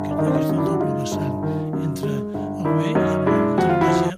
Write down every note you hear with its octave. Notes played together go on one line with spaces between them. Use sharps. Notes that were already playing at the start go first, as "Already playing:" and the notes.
Already playing: G1
D4
D#3 D#4
C4 D4
C#4 D#4
F#2
D4 E4
G4
F#4
G#3 D#4 F4
G1
D#3
F#2
G#3
G1
D#3 D4 E4
F#2 C#4 D#4
G#3 D4 E4
F2 F#4
F4
E4 F#4
F3